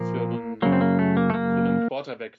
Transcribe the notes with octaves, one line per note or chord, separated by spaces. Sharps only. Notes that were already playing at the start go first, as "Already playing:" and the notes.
Already playing: A#2 F3 A#3
F#2 C#3 F#3 A#3
C4
A#3
A3
A#3
A3
A#3